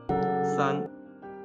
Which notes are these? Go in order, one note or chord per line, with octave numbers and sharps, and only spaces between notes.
C#3 F#3 G#4 A4 F#5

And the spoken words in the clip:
三，